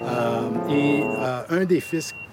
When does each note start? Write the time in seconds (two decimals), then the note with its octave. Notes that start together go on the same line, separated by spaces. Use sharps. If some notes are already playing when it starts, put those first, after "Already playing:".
Already playing: A#2 F3
0.08 C#3
0.25 G#3
0.40 B3
0.56 A2 F3
0.71 C#3
0.87 G#3
1.03 B3